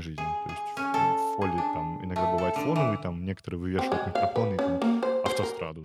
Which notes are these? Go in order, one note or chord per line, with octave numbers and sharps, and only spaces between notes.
G#4
G#4
C#4
A4
G#4
D4
A3
A4
D3
E3
C4
G#3
F5
B4
C#4
A#3
C5
C5
A#4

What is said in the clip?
жизнью. То есть фоли там иногда бывает фоновый, там некоторые вывешивают микрофоны и там автостраду